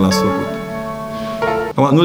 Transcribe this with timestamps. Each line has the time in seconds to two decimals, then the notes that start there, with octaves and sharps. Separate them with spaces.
0.11 A4 C#5
0.28 C#4
0.37 G3
0.45 A3
0.63 A3
1.42 A#4
1.47 F4 A4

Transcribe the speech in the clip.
l-ați făcut. nu